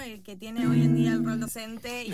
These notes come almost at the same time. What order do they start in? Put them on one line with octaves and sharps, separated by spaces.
B3 E4 D3 A#3